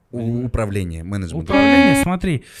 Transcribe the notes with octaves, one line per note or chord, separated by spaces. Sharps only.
C#4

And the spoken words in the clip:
У- Управление, менеджмент. Управление, смотри,